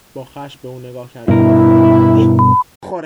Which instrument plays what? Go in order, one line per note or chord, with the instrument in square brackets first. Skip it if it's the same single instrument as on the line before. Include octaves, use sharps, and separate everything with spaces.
[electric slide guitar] G2 B2 A#4 [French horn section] E4